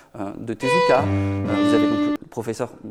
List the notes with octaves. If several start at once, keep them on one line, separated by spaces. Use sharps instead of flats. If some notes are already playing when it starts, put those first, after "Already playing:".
B4
G2
D4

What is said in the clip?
euh, de Tezuka. Euh, vous avez donc le professeur